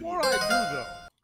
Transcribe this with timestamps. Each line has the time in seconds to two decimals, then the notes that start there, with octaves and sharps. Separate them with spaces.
0.23 C5
0.32 F#5
0.41 D#5
0.50 F5